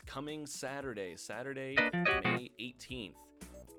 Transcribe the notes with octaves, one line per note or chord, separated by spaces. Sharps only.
A#3 D4 B4 D#5
F3
F#4 G4 C5 C#5 D#5
B2 F3 G#3 C4 F#4